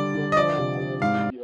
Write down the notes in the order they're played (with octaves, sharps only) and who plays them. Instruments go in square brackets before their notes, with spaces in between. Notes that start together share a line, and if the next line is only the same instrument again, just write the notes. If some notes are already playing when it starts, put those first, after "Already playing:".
Already playing: [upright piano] D3 G3 [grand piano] D5
[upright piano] D3
[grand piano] D#5
[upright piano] F3 [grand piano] D5
[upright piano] C3
C3
[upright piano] G#2 [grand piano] F5